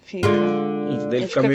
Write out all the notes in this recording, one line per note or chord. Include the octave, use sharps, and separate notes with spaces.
D3 G#3 F4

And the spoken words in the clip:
Fica. Entendeu? Ele Ele fica fica meio.